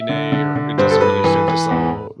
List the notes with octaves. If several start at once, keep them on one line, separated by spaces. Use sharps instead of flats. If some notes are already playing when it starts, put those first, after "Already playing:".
Already playing: E5
D3
D3
D3
G2 C5
A4
G2 B4
E3
E3
E2